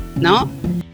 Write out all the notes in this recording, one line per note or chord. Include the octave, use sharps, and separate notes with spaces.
C#3
C#3
F3